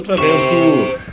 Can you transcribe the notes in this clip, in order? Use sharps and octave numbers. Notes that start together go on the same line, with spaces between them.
C3 C5 E5 C#6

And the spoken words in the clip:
através do,